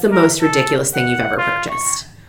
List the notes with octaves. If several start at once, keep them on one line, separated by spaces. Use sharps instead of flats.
A#4
A4
F#5
F4
C#6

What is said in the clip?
the most ridiculous thing you've ever purchased.